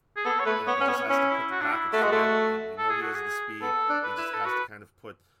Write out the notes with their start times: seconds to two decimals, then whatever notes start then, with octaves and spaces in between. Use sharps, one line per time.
0.17 G#4
0.25 B3 A4
0.40 C#5
0.46 A3 B4
0.67 B3 C#5
0.80 C#4
0.87 B3 C#5
1.09 C#4 E4
1.30 E4
1.51 F#4
1.62 D4
1.72 E4
1.93 A3 F#4
2.02 G#3
2.12 A3
2.77 A4
2.90 G#4
3.02 F#4
3.15 G#4
3.61 B3 A4
3.89 D4
4.04 B4
4.18 E4
4.34 A4
4.45 F#4 B4